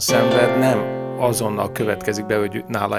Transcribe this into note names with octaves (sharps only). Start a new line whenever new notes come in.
C3 A3 D5 C#6
F4 D5 F5
F#3